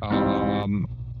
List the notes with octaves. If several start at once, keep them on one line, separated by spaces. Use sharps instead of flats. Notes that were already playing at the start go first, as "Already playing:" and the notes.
G#2 E3 G3 C4